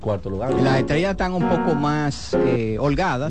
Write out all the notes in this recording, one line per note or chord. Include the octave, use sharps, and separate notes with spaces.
A#2 F3 G#3 C#4 F#4
B2 F#3 A#3
C#3 F3 G#3 C4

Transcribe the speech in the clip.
cuarto lugar. O sea, Las estrellas están un poco más eh, holgadas.